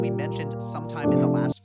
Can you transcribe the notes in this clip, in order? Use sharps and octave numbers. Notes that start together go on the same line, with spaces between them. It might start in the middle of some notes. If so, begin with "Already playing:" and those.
Already playing: A#2 G3 A#3 F4 A#4
C3 F3 A3 D4